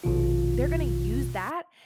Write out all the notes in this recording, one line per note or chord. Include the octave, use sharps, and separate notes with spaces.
A#1 B2 D#3 F4